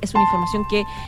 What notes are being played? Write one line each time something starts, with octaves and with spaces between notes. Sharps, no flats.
A5 C6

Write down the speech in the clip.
Es una información que